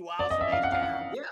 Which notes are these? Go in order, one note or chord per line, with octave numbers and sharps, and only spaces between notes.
D5
D#5
E5
F5
F#5
F5
F#5